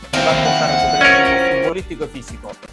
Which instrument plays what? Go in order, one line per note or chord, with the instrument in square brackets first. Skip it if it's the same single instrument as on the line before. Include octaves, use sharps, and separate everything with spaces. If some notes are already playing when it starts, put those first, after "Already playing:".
[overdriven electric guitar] D#3 A#3 [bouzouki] F3 C4 E4
[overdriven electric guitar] F#5
[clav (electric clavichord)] C#4 A#4